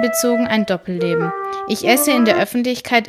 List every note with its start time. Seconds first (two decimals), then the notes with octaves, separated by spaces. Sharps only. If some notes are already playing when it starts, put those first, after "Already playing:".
Already playing: E5
0.98 A#4
1.10 A#4
1.21 G4
1.81 F4
1.93 D4
2.06 D4
2.17 E4
2.29 F4